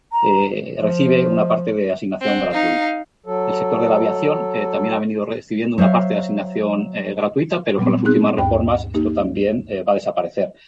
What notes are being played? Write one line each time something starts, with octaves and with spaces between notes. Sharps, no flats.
A#5
F3
C4 F#5
D#4 F5
F#3 A4
F#3 C5 E5 F5
A#2 F#3 G3 B3 C4
B3 C4 D#4 G#4 F#6
D2 G2 G5
A#3 D#4 G4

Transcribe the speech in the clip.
recibe una parte de asignación gratuita. El sector de la aviación eh, también ha venido recibiendo una parte de asignación eh, gratuita, pero con las últimas reformas esto también eh, va a desaparecer.